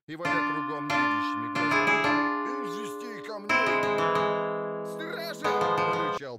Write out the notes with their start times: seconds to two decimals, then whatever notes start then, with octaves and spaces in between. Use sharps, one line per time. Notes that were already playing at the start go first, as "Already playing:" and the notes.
0.25 D4 F4
0.90 D4 F4
1.55 D4 F4
1.71 E4 G#4
1.87 E4 G#4
2.04 D4 F4
3.49 C4 E4
3.66 G#3
3.83 G#3
3.98 E3
4.15 G#3
5.44 G#3 B3
5.61 F3
5.78 F3
5.93 F3